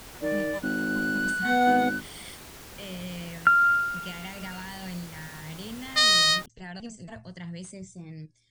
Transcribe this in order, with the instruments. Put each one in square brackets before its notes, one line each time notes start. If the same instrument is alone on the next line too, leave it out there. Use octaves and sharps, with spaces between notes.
[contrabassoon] D#3 [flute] D5
[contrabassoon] G#1 [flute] F#6
[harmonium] B3 F#5
[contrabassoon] G#1
[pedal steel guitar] F6
[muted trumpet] D#5